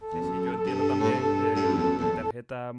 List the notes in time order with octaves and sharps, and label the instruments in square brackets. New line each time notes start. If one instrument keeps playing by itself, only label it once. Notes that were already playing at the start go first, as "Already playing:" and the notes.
Already playing: [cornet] A4
[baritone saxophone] E2
F#2
G2
A2
G2
G2
F#2
E2
F#2
E2